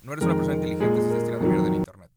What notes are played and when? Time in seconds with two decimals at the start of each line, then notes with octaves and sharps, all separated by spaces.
0.21 F2 D#3 G#3 A#4
0.80 A#2 G#3 G#4
0.95 G#4
1.10 A#4
1.40 F2 D#3 F#3